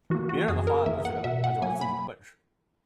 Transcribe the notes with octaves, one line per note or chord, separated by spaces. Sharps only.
E3 A#3 F#4
F#4
F#2 G#4
A#4
E3 A#3 E5
F#5
B2 E5
F#5
F#3 A#3 G#5
B5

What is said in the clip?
别人的方案能学来，那就是自己的本事。